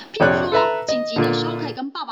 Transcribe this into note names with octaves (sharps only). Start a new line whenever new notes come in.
A#1 F2 C3 C#5 D5 F#6
A4 B4 E5 A#5
D#5
A#2 D3